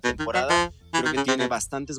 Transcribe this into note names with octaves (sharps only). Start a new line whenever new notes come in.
B2
D#3
F#3
F3
E3
D#3
C#3
C3
B2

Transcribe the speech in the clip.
temporada. Creo que tiene bastantes